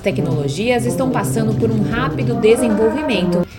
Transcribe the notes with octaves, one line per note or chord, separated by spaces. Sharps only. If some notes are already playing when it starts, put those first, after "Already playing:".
C3
D3
C3
C3
F3
D#3
D3
C3
D3
C3
A#2
C3
D3
D#3
C3
A#3
C4
D#4
D4
D#4
D#4
F3